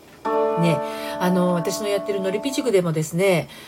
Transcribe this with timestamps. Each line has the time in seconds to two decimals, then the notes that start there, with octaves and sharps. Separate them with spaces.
0.25 A3 D4 D5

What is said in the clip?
ね、あの私のやってるのりピチクでもですね